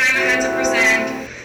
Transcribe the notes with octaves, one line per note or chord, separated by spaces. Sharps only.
C2 A2 C4 E4 F#4